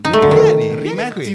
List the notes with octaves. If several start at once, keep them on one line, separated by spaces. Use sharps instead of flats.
D#4
A3
D3
D#3